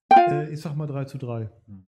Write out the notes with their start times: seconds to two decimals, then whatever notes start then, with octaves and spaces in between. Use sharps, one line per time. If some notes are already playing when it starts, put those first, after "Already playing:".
0.11 G5
0.16 F4 F5